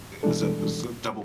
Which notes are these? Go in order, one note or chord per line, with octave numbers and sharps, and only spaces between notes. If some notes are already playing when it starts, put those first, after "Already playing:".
B2 E3 G3 G#3 D4 A4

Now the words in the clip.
It was a it was a double